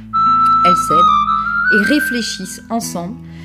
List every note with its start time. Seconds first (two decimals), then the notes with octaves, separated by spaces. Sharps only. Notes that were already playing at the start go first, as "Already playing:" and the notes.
0.13 E6
0.89 D#6
1.08 D6
1.27 E6
1.45 F6
1.65 F#6
1.83 G6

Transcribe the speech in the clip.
Elles cèdent et réfléchissent ensemble